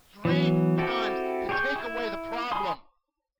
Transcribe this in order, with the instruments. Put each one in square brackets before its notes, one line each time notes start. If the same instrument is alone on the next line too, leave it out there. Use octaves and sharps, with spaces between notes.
[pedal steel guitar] E3 F#3 B3
C4 E4 F#4 G4 A4
G4 G#4 C#5 C#6 G6
E4
G#5 B5 C6 D#6